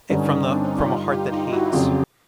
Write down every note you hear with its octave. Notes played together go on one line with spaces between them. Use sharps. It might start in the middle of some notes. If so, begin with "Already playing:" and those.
G2 D3 G3 C#4 D#4
C4 D4
C#4 D#4
F4 G4
D#4 F4
F4 G4
D#4 F4
E4 F#4
F#4
F2 C#3 F#3 F4 G4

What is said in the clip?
from, the, from a heart that hates.